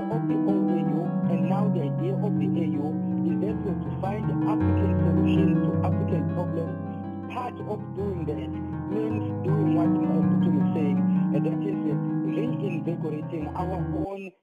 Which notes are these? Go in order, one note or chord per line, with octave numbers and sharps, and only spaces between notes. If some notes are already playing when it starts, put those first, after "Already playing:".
Already playing: G3 E4
D#3
B3
G3
E4
F#3
C#4
C#3
A#3
F#3
C#4
F#3
D#4
A2
B3
F#3
D#4
C3
A3
E2
F3
C3
A3
D#3
B3
F#2
F#3
D#3
B3
E3
C#4
G2
G#3
E3
C#4
C4
G4
G3
E4
C4
G4
C3
G#3
F2
D#3
C3
G#3
D#3
B3
G#2
G#3
D#3
B3
F#3
D4
A#2
A#3
F#3
D4
G#3
D#3
D#3
B3
G#3
D#3
E3
C#4
C3
G#3
E3
C#4
C3
E2
E2
D#3